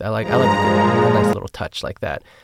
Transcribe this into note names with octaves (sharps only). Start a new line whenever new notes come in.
G2 F3 G#3 A#5
A#2 F3 G#3